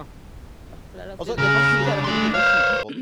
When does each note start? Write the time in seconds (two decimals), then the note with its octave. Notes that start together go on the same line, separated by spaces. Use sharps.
1.38 C#3 A#4
1.85 D4
2.04 A3 C6
2.34 C5 C#5 F5